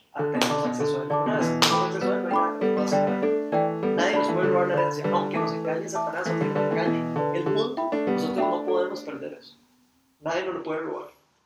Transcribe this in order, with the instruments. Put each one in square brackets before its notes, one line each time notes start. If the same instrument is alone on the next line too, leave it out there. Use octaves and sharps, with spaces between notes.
[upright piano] D3 [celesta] A4
[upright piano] B2
[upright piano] D3 [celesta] D5 A5 D6
[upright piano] B2
[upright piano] D3 [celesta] A4
[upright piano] D3 [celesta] D5 A5 D6
[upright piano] B2
D3
[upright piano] B2 E3 [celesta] B4
[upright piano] E3 A3 [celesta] G5 B5 D6
[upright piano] G3 B3 [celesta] B4
[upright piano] A3 D4 [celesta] G5 B5 D6
[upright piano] G3 B3 [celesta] A4
[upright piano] G3 B3
[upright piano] D3 G3 [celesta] D5 G5
[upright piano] G3 B3
[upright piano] A3 D4 [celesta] A4
[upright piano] E3 A3 [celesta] D5 G5
[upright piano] G3 B3 [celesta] A4
[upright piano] A3 D4
[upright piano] A3 D4 [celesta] D5 B5
[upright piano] E3 A3
[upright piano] D3 G3 [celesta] A4
[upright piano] D3 [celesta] D5 B5
[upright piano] D3 G3 [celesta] B4
[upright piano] E3 A3 [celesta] E5 A5 D6
[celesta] B4
E5 A5 D6
[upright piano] E3 A3 [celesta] E4
[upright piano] D3 G3
[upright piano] D3 G3 [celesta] B4 D5 A5
[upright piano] E3 A3
[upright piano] B2 E3 [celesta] E4
[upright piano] D3 [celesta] B4 D5 A5
[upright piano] D3 [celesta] G4
[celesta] E5 G5 B5
[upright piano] A3 D4
[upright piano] G3 B3 [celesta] G4
[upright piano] A3 D4 [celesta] E5 G5 B5
[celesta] A4